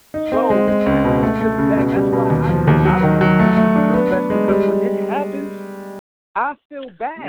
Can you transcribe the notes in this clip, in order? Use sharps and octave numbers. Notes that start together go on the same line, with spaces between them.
D#4
C4
G#3
G#3
C#2
B2
A3
A3
C#3
B2
G3
B2
D#2
F3
D#2
F#3
D#3
F#3
A3
A3
D4
B3
B3
G#3
G3